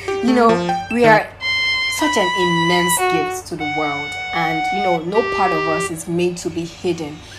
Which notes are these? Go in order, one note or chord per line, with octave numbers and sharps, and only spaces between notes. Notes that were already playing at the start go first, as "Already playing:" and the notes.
G4
A3
F3
G5
E7
D#3
C6
B5
F#4
F#5
G4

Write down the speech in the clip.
you know we are such an immense gift to the world. And you know no part of us is made to be hidden